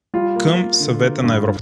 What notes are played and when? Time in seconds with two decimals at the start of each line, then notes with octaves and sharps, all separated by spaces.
0.14 G3 F4
0.36 A#3
0.58 A#3
0.80 D3
1.02 A#3
1.24 G2